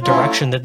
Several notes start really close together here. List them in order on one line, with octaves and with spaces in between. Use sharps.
F4 F#3 C#4 E4 A3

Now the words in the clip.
direction that